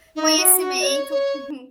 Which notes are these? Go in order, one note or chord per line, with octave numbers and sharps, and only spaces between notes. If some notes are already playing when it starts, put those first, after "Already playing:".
D#4
F#4
F#4
D#5
C#5
C#5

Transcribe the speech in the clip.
conhecimento.